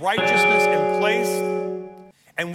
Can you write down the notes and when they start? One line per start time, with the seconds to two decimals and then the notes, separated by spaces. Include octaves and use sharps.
0.18 F#3 G#4 D5